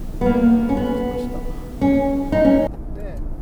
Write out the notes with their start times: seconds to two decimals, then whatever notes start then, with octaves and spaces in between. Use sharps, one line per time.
0.21 B3
0.26 A#3
0.69 C#4
0.77 B3
1.81 C#4
2.32 D#4
2.45 C#4